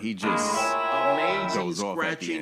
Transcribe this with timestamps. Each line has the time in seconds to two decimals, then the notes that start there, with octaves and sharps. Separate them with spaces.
0.23 D#3 G#3 A#3 D4 B5
0.41 A2
0.55 E4 F4 A#4 C#5 E5 G5 G#5
1.29 D#3 E4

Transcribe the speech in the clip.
He just amazing goes off scratching.